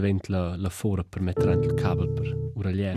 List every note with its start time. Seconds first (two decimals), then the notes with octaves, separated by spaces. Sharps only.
1.37 E2 A#2 D3 A4